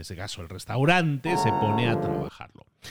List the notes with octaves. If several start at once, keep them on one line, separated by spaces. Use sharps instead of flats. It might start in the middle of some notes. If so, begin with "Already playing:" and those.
G1 C#2 C#3 A3 F#5 A#5
G1 C#2 D3 F3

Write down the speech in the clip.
este caso el restaurante, se pone a trabajarlo.